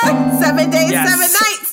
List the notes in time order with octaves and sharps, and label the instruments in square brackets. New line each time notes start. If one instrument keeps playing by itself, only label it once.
[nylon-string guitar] D#3 B3 C4 D4 A5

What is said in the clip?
Seven days, Yes. seven nights.